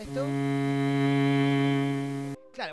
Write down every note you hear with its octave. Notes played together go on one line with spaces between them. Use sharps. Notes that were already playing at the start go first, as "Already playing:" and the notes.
C#3